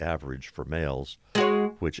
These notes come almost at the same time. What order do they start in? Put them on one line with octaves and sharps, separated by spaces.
G#3 F#4 C#5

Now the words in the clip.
average for males, which